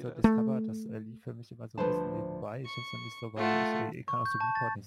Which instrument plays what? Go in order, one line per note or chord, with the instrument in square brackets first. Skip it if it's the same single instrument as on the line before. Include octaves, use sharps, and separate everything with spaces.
[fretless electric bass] A3
[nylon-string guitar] D2 A#2 F3 B4 C5 A5
[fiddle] C#6
[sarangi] A3 [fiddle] F4 F#5
[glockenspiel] C#6
G6
A5
A6